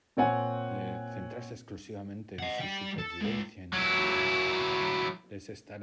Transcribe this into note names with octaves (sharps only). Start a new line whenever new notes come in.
A#2 C4 C#5 F#5 G#5
D#5 F#5
G3 G5
A4
G#3 F4
F#3 E4